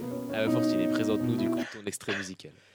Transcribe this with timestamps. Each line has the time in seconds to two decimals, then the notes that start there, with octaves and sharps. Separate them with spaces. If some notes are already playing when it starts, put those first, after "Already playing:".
Already playing: B2 A#3 B3
0.11 C#4
0.29 C#4
0.47 B2 D#4
1.21 B2
1.38 E4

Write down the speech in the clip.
Ah, bah, Fortuné, présente-nous du coup ton extrait musical.